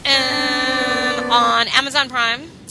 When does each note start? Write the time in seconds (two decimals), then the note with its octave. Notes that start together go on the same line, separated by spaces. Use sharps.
0.14 C#4 D5
0.30 D4
0.39 C#4
0.65 C4
0.80 B3
0.90 A#3
1.16 B3